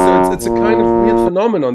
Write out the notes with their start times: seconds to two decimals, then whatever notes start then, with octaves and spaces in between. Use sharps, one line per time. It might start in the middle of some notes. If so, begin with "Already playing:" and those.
Already playing: F#2
0.39 A#2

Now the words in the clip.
So it's it's a kind of weird phenomenon.